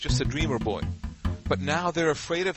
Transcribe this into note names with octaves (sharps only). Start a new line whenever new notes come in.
B2
A#2
A2
F2
F2
E2
F2
F#2